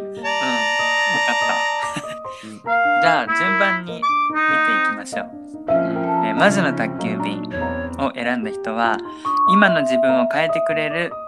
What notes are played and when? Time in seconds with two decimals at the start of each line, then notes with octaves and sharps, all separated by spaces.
0.24 D5 A5 A#5
2.68 F5
3.28 E4
4.03 D6
4.35 D#4
5.68 F3 C#4 E5
6.03 A4
6.45 C#3 F3
6.96 A#2 F#3
7.51 E2 C#5
9.25 C#6
9.65 E5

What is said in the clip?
うん。分かった。じゃあ順番に見ていきましょう。うん。えー魔女の宅急便を選んだ人は今の自分を変えてくれる